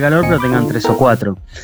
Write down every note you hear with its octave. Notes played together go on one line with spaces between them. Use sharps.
D2 A#2 C4 D#5 G#5 C#7
B5 D6 G6
D3 D4 F4
D#4
B3 E4 A4 A#4 G5 A#5
B2